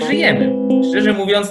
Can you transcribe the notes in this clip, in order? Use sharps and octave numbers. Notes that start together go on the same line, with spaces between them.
D#3
E3 G#3
C4
C4